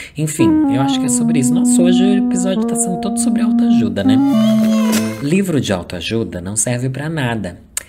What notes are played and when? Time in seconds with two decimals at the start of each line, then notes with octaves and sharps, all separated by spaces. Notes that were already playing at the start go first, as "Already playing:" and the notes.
0.39 E4
0.50 D#4
0.64 C#4
0.79 C#4
0.93 C4
1.07 B3
1.20 A#3
1.35 B3
2.56 A3
2.63 A#3
4.05 C4
4.19 C#4
4.33 A3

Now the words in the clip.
Enfim, eu acho que é sobre isso. Nossa, hoje o episódio tá sendo todo sobre autoajuda, né? Livro de autoajuda não serve para nada.